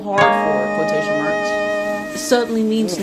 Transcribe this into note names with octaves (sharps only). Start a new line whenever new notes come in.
G#3 A#3 C#5 D#5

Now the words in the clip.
hard for, quotation marks, suddenly means mm.